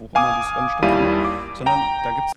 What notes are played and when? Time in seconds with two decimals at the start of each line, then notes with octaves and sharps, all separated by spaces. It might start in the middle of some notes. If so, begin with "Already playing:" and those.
0.15 F5 G#5 D6 D#6
0.82 D#2 G3 E4 F5 D#7
1.25 D6
1.66 G5 A#5